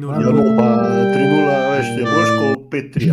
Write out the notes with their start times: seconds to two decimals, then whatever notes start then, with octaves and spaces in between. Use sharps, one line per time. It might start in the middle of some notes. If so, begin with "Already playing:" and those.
0.13 A3 E5
0.78 G3 G5
1.74 A#2
2.05 A2 D5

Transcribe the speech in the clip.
Malo Ja, no, pa 3-0, veš, je boljš kot 5-3.